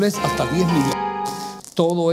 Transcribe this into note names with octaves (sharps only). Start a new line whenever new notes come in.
D2 G#3 C4 F4 A#4 C5
G3 B3 G#4 A#4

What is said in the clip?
vez hasta 10 millones. Todo